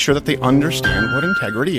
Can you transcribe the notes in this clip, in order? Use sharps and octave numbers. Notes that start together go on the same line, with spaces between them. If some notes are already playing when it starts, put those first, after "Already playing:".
C3
F6 G6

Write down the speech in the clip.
sure that they understand what integrity